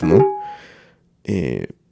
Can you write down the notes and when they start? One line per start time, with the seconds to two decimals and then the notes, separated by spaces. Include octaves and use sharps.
0.02 D#4
0.11 G4
0.19 G#5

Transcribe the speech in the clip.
¿no? Eh,